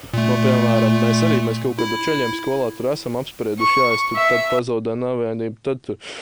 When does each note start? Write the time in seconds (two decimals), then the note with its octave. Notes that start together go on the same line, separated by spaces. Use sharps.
0.14 A#2 A3
1.79 E4
3.59 C#6
4.16 E5